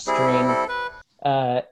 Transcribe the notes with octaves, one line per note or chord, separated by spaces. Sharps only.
G3 C4 E4 G#4
A4
A4
B4